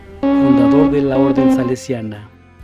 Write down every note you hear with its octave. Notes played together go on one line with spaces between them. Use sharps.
C#4
C#4
C4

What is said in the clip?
fundador de la Orden Salesiana,